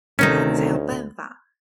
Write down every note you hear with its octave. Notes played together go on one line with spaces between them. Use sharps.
D2 C3 D#3 A3 C#4 D#4